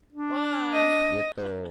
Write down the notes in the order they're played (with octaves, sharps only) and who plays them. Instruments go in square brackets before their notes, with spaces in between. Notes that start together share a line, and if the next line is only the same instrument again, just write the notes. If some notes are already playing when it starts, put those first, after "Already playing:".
[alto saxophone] D4
[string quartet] D#5